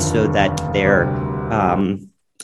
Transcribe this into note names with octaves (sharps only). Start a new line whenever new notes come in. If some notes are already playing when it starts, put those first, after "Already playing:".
Already playing: F1 D#2 D3 F3
D2 C3 G3